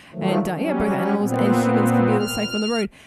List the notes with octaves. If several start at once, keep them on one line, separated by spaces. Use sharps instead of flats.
D#3 F3 F#3 A3
F#3 G3 C#4
A#2 B3 C4
F6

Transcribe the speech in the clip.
and uh, yeah, both animals and humans can be a little safer on the road.